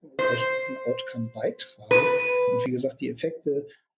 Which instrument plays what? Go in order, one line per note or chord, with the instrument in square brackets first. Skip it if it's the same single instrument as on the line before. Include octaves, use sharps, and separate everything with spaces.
[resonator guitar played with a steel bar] C5
B4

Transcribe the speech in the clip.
recht guten Outcome beitragen. Und wie gesagt, die Effekte,